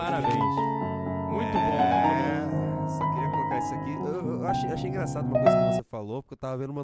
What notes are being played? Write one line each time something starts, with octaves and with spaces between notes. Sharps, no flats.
C#3 G#5
A5
C#3
B5
A3 A#5
F#2
F#2
A3
F#2 A5
F#2 F#5
G#5
D#3 A#5
D#3
G#1
G#1
G#1 B5
A#5
G#1
A#5
D#3 G#5
G#1
F#3
B2
C#2 G5
C#2
C#2
B2
D#5
F#3 E5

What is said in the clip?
parabéns. Muito bom, muito bom. É, Só queria colocar isso aqui. Eu, eu achei, achei engraçado uma coisa que você falou, porque eu tava vendo uma